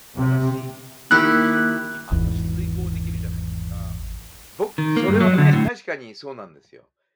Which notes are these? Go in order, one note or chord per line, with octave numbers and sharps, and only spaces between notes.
C3
D#3 A#3 E4 G4 F#6
G#1 E2
D#3
A#3
G2
F#3
D3
A2